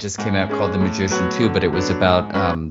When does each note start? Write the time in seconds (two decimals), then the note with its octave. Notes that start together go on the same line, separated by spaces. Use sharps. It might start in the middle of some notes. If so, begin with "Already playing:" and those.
0.18 G#2
0.49 G#3 C#4 G#4
0.80 A2
1.10 F#3 B3 F#4
1.42 D3
1.73 F#3 B3 D4
2.04 G#2
2.34 F#3 C#4 F#4 B4